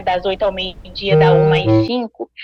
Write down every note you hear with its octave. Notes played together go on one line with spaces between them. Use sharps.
D#3
A2